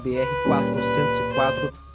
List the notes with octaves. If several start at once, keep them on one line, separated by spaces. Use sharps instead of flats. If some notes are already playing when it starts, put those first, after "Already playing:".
Already playing: C#2
B4
A#2 G3 A#3 C#4
B4
C5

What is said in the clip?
BR-404,